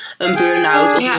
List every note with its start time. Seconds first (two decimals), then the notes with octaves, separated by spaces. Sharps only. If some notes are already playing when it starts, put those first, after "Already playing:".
0.24 F5
0.35 G#4 G5
0.55 G5
0.73 D4 G#5